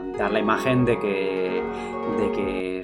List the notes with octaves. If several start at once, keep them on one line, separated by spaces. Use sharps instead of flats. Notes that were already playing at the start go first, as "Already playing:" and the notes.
Already playing: F#4 A#4
G#4
F#2 D#3 G#3 C#4 G#5
A#5
C#6
D#5
C#5
A#4
F#2 C#3 F#3 G#4
G#4
A#4
G#4
A#4
F#2 D#3 A#3 D#4 G#4
F#4
F#4
G#4
C#5
A#4
D#3 A#3 D#4 G#4
A#4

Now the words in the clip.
dar la imagen de que, de que